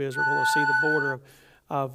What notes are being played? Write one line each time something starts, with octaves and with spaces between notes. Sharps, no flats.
A5 F#6